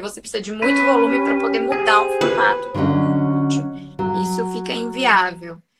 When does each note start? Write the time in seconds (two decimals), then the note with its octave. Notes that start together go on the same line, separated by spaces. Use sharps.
0.62 C#4 B4 C#5
1.10 G4
1.72 G#4 C5
2.21 B4
2.74 D3 F#3 C4 C#4 D#5
3.99 F#3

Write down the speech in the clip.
você precisa de muito volume para poder mudar o formato do glúteo. Isso fica inviável.